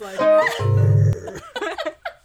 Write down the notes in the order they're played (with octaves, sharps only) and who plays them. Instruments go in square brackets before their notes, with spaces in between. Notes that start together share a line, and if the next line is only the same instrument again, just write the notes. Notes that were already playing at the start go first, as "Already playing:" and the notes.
[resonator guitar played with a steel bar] G#3 D#4 D#5
A#4
[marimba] G#2 C3
D3